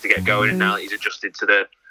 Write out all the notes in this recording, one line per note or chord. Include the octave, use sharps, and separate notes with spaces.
F#2
B2
B2
F#3